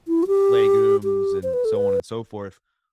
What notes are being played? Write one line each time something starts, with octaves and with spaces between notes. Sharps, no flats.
E4
F#4
G4
G4
C5
B4
A4
B4